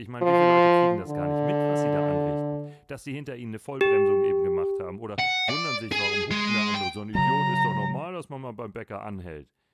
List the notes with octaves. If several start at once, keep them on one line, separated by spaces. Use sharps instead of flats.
F3
D3
G4
F#5
D5
G#4
G#3
G5
C#3 F#3 A#5